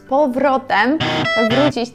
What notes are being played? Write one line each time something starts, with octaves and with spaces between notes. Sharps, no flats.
B2 D#3
E5
C3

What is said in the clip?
powrotem wrócić